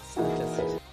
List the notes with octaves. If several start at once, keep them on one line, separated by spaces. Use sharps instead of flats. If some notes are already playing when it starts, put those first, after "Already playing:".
E3 A#3 D#4 E4 F#4 G#4
G#4 B4